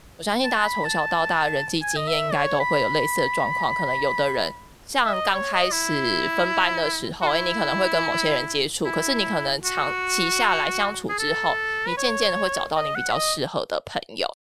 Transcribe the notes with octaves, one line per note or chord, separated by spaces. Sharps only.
A5
B5
A5
G#5
D#5
E5
C#5
B5
E5
D#5
C#5
D#5
E4
F#4
E4
E4
F#4
G#4
A4
B4
C#5
D#5
F#5
E5
D#5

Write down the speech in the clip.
我相信大家从小到大的人际经验，应该都会有类似的状况。可能有的人像刚开始分班的时候，诶，你可能会跟某些人接触，可是你可能长期下来相处之后，你渐渐的会找到你比较适合的朋友。